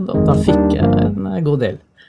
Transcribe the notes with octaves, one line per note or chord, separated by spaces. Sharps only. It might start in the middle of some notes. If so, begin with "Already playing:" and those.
G1 F2 D#3 G#3
D#2 D#3 G3 D4
G1 G2 F3 A#3